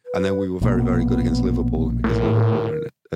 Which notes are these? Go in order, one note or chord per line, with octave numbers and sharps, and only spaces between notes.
B4
A#1 B2 A#3 B3
A2 A#4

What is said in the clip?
And then we were very, very good against Liverpool, and because Liverpool are in a,